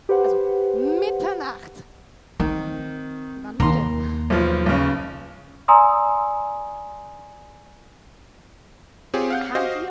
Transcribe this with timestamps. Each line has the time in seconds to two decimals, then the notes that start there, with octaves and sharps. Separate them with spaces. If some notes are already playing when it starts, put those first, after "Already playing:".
0.09 G4 B4 C5 F#5
2.40 D#3 C4
3.60 D#2 A#5 C6
4.30 B1 F3
4.66 B1 C#3
5.68 D5 G#5 A#5 C6 D#6 E6
9.14 C4 F4 G4 G#4 C#5
9.30 F5 F#5 G6
9.55 F#4 G4 C5 D#5 F5